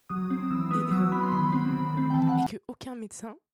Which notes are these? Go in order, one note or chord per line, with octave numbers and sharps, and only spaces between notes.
F#3 D#6
C4
E3 E6
B3 D#6
F#3 E6
B3 B5
C6
D#3 B5
F#3 C4
D#3
A3 C4
G5
E3 A5
F#5